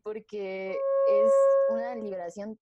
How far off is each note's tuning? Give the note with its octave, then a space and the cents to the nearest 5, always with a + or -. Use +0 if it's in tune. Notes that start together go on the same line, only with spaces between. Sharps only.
C#5 -20